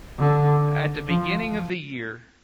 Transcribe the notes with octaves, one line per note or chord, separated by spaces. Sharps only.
D3
F3